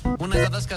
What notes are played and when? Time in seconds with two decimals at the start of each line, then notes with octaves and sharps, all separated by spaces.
0.05 C#3 B3
0.33 B2 F4 B4 D#5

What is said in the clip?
Unes dades que